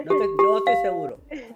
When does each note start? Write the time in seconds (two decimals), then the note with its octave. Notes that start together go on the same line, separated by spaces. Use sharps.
0.10 G4
0.39 G4
0.67 F5